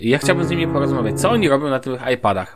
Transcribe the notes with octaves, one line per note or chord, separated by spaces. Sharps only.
C#3
F2
E3
E3
C#3
G1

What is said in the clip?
Ja chciałbym z nimi porozmawiać. Co oni robią na tych iPadach?